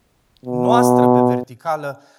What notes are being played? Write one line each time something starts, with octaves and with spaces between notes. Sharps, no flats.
B2